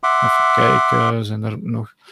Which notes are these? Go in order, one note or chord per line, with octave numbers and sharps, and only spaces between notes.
E5 F#5 C6 D6